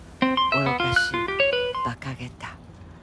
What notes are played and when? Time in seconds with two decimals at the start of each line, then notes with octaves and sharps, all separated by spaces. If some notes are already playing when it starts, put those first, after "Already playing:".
0.22 C4
0.37 C6
0.52 E5
0.66 B3
0.80 F4
0.96 F#6
1.14 F4
1.28 G4
1.40 C#5
1.53 B4
1.75 C6